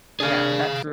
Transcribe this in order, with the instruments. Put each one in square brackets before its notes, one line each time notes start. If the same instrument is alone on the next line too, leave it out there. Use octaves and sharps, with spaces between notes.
[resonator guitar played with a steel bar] A#3 D4 [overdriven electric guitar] G#4 F5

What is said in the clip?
yeah, that threw